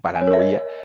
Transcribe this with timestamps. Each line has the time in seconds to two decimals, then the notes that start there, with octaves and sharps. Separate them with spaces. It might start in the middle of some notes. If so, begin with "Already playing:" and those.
0.16 G#5
0.21 C#5
0.27 A#4
0.33 E5
0.39 D#5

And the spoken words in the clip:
paranoia